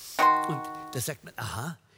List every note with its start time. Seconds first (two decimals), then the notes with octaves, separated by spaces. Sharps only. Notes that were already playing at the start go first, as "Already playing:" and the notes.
0.19 D#3 F#4 G#4 C6